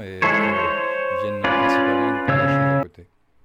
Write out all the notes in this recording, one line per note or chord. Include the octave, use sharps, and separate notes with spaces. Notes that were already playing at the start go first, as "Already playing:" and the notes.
G#3 E4 A4 C5 C#5
C5 C#5
C#4 F4 B4 D5
C#3 C#5 E6